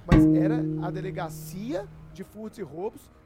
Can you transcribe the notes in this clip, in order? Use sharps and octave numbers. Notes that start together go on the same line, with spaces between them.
D#3 F4